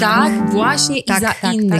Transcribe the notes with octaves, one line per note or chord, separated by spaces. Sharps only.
G3 A3
G2
D3